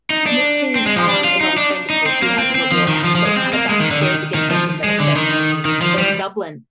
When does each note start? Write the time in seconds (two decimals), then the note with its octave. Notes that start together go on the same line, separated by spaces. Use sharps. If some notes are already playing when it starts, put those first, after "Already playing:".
0.10 D#4
0.26 D4
0.76 C4
0.86 G#3
0.97 F3
1.08 D4
1.24 F4
1.41 D#4
1.57 D4
1.90 D#4
2.06 C4
2.22 A#3
2.39 C4
2.55 C4
2.72 F3
2.88 D#3
3.04 F3
3.15 F3
3.25 G#3
3.36 C4
3.53 A#3
3.69 G#3
3.80 D#3
3.91 D3
4.02 D#3
4.35 D#3
4.51 F3
4.84 G#3
5.00 D3
5.16 D#3
5.65 D#3
5.81 F3
5.98 G3